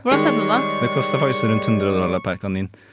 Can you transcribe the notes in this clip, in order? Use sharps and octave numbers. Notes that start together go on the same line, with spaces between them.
D#3 G3 G#3 C#5 D5 C#6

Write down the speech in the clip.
Hvordan skjedde det da? Det kosta faktisk rundt 100 dollar per kanin.